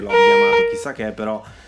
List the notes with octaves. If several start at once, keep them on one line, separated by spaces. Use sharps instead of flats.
A#4